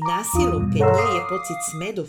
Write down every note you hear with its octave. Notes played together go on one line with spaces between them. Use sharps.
A#5 D6
E2 F4 D#6
G2 B2
A4 C#5 F#5 A#5 C6 E6
F5 D6 D#6 C7